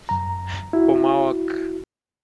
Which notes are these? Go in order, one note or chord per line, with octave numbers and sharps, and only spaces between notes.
F#2 A#5
E4 F#4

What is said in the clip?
по-малък